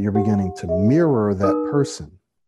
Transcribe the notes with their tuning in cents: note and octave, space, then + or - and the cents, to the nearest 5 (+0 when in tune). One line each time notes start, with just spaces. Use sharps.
G4 +0 F#5 -35
G#4 +0 E5 -45
D#4 -45 B4 -45 D#6 +0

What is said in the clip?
you're beginning to mirror that person,